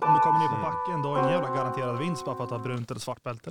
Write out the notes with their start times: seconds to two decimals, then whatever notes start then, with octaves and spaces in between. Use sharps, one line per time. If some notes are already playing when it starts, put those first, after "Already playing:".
0.02 B4 A5 D6
1.15 C4 F#4